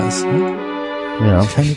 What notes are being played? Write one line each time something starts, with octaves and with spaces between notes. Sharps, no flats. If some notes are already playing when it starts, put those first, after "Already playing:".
Already playing: F#3 C#4 F#4
D4 G#4 B4 D5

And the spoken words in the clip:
ist, ne? Ja. Keine